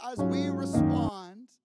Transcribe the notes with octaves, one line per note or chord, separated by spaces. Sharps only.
G#2 F#3 C#4 F4
F#2 D#3 A#3 D#4